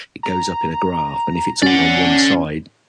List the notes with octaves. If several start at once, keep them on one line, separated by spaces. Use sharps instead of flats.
A#5
C#4 D5 F#5